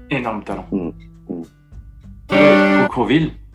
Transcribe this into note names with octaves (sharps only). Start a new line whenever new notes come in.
G3 D4 G4 C#5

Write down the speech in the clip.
Énorme talent. Mmh, mmh. Ouais, Coquereville.